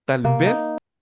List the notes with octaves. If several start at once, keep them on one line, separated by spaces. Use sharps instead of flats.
C3 A#3
D#4